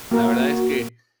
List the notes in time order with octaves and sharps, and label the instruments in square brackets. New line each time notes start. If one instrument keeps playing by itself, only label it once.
[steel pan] A#3 A#4 [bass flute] F#4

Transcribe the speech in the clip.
La verdad es que